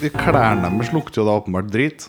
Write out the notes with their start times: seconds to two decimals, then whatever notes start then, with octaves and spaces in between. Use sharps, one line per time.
0.14 A1
0.32 A#2
0.50 F4
0.66 D#7
0.84 A#6